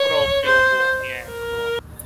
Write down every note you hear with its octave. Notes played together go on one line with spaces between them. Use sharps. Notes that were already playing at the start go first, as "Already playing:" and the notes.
Already playing: C#5
C5
A#4